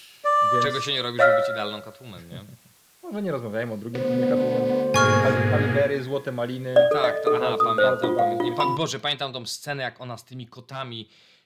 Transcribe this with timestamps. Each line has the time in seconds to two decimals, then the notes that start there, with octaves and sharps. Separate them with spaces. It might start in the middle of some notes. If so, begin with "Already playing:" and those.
0.25 D5
1.19 C#5 D#5 F5 E6 F6 B6
3.95 D2 D3 B3 C5
4.94 G#2 B2 A#3 G#4 G#5 C#6 F6
6.76 D5
6.91 A4
7.04 D#5
7.27 A4
7.60 D#6
7.78 C5
8.04 F4
8.19 F5
8.40 F4
8.60 B5